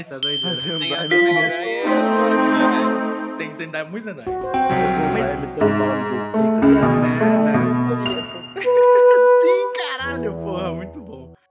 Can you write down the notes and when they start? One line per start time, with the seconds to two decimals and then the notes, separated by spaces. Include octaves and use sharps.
0.23 G7
1.11 F4 B6
1.82 A3 C4 D#4
4.27 F#4
4.41 F#4 C5
4.54 C4 F#4 G5
4.70 C2 C3 F#3
5.08 F#4
5.61 G#2
6.34 A3
6.62 C#2
6.83 B2
7.21 A3
7.54 B2
8.06 F7
8.67 B4
10.02 E2